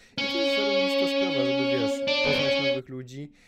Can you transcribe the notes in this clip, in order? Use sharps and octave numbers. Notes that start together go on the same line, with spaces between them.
C#4 C#5
D4
B3
C4
C#4